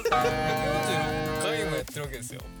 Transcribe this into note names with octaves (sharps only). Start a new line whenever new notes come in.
G#2 C3 A#4 D#5 F#5 G5 C#6 D#6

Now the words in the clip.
146回もやってるわけですよ。